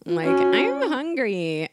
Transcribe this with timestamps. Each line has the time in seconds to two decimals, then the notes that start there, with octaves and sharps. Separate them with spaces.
0.08 F4
0.23 C#4 F#4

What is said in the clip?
I'm like, I'm hungry.